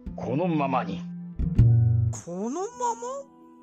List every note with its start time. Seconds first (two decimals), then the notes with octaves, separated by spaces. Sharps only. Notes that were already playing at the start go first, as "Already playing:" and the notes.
0.06 F3
1.39 D#3 F3
1.56 F#2 A#2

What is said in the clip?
このままに。このまま？